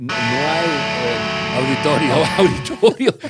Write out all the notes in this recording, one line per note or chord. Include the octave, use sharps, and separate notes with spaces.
F#3 A3